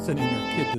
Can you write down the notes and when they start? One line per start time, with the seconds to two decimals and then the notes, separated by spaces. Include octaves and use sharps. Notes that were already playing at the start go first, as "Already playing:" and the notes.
Already playing: F1
0.19 C4 A4
0.52 A2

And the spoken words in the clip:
sending their kid to